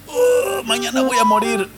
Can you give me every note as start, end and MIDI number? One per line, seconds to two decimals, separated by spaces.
0.15 0.40 71
0.43 0.58 67
0.68 0.86 67
0.92 1.11 60
1.11 1.41 83
1.43 1.61 67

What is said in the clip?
Oh, mañana voy a morir.